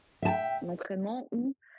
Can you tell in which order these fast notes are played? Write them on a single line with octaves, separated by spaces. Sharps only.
E5 A5 G5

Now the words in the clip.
l'entraînement ou